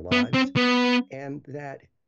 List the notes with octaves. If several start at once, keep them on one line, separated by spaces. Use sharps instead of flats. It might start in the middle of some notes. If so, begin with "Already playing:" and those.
B3
C4
B3